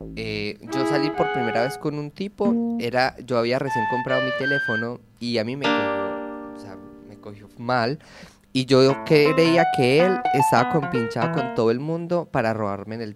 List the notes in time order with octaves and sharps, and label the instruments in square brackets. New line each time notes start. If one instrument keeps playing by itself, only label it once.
[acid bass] A1
[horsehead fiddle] E4 G#4
G#4 F#5
[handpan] A#3
[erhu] A5
D5
G6
[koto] A#3 D4 G4
[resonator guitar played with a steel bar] A2
C4
C3
F#5
B3
F#5
A5
B3
F3
A#4
E3
A#3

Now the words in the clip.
eh, yo salí por primera vez con un tipo, era, yo había recién comprado mi teléfono y a mí me cogió, o sea, me cogió mal. Y yo creía que él estaba compinchado con todo el mundo para robarme en el